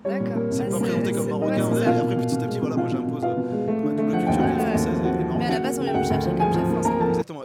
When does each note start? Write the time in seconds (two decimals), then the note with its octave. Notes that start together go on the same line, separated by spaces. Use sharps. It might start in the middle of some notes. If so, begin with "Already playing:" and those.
0.05 G3 C#5
0.20 A#2
0.35 A#3
0.50 C2
0.66 G3
0.81 A#3
0.96 A#2
1.11 G3
1.26 G3
1.41 G3 D#4 D#5
1.57 A#2
1.71 A#3
1.86 B2 F4 F5
2.02 B2
2.16 B2
2.32 B2
2.47 G#3
2.62 B2
2.77 B2 F4 F5
2.92 B2
3.08 B2
3.22 B3 F4 F5
3.37 B2
3.52 G#3
3.68 A3
3.83 D3
3.98 A3
4.13 F3 F#5
4.26 D#2 G5
4.39 D#2 F#4 F#5
4.59 A3
4.74 D#2
4.89 F3
5.04 F3 F#4 F#5
5.19 F3
5.34 D#2
5.49 C#3 F#4 F#5
5.64 A#3
5.80 C#3
5.87 G5
5.94 D2 F#4 F#5
6.10 D2
6.25 F3
6.40 F3 G#4 G#5
6.54 F3
6.70 A#3
6.85 A#3 A#4 A#5
7.00 F3 A4 A5